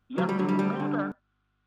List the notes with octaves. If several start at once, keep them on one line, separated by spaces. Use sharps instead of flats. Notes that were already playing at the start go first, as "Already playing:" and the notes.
D2 F#3
G3
D3 F#3
G3
D2 G3
D3